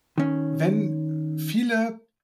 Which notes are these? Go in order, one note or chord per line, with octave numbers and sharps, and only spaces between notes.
D#3 C#4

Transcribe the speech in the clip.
wenn viele,